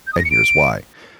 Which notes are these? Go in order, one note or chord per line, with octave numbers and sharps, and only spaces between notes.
G6
D#6
A#6
C#7
D7